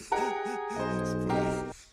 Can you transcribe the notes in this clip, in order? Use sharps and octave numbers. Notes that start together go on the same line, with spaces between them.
G4 G#4 A#4 F#5
B1 C5 D#5
C4 D#4 G4 A#4